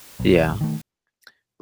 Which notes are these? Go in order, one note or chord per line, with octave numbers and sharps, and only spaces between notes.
B1
D#3 A3